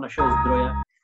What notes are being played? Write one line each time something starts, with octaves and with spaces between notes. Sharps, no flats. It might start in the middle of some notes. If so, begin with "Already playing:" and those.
C#2 A#5 D#6 G#6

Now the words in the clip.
našeho zdroje.